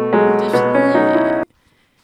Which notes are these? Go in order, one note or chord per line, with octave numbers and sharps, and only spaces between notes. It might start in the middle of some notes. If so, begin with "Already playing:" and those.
Already playing: B2 A3
F#3 G#3
B2 B3
C#4
F#3 D#4
E4